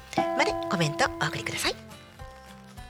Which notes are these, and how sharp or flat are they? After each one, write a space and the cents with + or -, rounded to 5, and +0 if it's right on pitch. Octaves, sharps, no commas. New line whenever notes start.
E4 +30 G5 -45